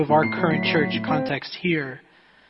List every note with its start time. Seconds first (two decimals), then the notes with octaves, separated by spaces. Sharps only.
0.09 A2
0.23 A2 C7
0.37 F#3
0.50 A2 B6
0.63 F#3 C7
0.74 A2 B6
0.94 A2
1.08 C4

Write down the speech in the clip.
of our current church context here,